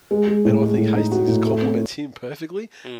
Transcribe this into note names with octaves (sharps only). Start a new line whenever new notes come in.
G#3
G#3
A2
G#3
A2
D#4
F#4
A2
A3
C4